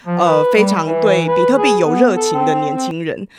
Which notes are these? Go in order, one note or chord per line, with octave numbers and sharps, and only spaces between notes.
F3
B4
G3
E3
B4
G#4
B3
A4
C4
C4